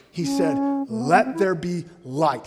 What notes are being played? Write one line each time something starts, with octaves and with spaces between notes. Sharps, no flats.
C#4
A3
B3
B3
C4
E4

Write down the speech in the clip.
He said, Let there be light.